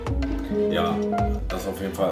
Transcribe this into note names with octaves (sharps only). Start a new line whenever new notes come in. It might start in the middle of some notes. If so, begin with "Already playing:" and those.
Already playing: A#4
C#4
D#4
G#3
A#4
G#3
F5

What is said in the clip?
ja, das auf jeden Fall.